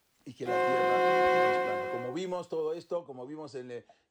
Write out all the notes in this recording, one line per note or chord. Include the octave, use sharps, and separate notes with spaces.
F#4 C5